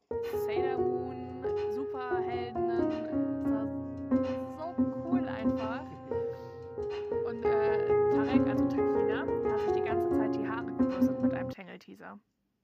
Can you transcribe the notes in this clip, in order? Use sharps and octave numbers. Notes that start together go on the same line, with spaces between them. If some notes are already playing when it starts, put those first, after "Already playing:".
A#4
G#4
F#4
F#4
G#4
F#4
F#4
F4
D#4
C#4
C#4
C4
C4
C4
C4
A#4
G#4
A#4
G#4
A#4
G#4
C#4
C#4
C4
C#4
G#4
A#4
G#4
A#4
G#4
F#4
F4
C#4
C4
C4
C4